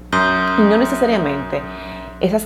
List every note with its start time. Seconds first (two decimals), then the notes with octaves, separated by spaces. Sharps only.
0.13 F#2 C6 D#6 G6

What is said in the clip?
Y no necesariamente esas